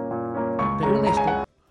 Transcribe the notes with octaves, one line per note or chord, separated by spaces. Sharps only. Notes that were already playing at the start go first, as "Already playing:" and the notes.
Already playing: A#2 A#3 C#4
A#2
A#3 C#4
C#2 C#6
C#3 G#3 C#4 A#5
C#2 A#5
G#5
F#5